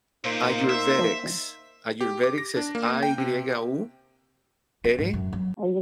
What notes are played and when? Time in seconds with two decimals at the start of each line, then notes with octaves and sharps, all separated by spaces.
0.24 A#2 A#3 D#4 C5
0.69 E5
2.01 G4
2.23 D6
2.38 A#6
2.57 D4
2.75 A#3
3.03 G5
3.18 C3
4.84 C#4
4.98 G#2
5.14 F#2
5.33 F#3